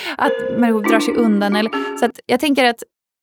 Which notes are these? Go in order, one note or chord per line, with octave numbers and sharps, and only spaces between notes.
A#4 C5
D4 E4 F#4
F#4
C#4 G#4